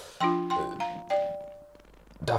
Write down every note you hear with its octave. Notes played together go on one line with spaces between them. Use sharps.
F3 D4 F4 G5 C6
G5 C6
F5 A#5
D5 G5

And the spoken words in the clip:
Äh, äh, da